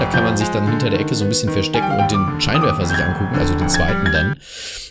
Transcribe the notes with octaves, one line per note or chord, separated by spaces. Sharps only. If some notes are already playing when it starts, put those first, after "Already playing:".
Already playing: F1
F3 G6
G#3
D3
D#3
B3
D#3
G3 G#5
G5
F5
D#2 G5
D6
D3
D#2 D#6
D6
D#6
F1
G6
G#6
F1
D3
F2
G#6
G3
G#6
G6